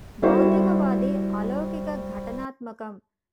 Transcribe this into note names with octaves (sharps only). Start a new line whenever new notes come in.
G3 E4 F#4 C5